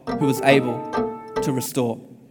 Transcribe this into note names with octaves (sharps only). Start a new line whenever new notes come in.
C3 G3 A#3 A#4
A4
G4
A#2 G3 D4 D#4
A#2 A3 D4 G4 A4 C5
C3 G3 D4 A4